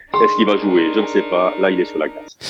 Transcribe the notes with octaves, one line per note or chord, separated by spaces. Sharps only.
D4 D#4 G#4 A#4 C6 C#6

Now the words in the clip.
Est-ce qu'il va jouer? Je ne sais pas. Là, il est sur la glace.